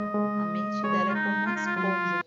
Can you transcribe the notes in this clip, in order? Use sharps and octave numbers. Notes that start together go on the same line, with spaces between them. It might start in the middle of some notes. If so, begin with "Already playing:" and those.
Already playing: G#3 D#5
G#3
G#3 C#5
F4
D#4
F4
D#4
F4
F#3 F4